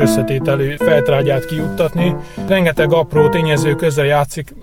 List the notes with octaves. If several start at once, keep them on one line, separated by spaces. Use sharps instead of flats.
A2 E4
E3
A2 B4
E3
G2
D3 F3
G2
D3 F3
G2 A#4
E3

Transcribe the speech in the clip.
összetételű feltrágyát kijuttatni. Rengeteg apró tényező közre játszik,